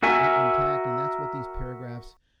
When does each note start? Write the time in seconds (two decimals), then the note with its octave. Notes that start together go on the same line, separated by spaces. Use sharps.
0.03 F#4 A#4 E5 G#5